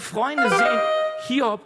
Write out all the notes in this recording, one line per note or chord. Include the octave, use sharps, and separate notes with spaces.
F5
B4
G4
F5
D#5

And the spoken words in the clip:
Freunde sehen Hiob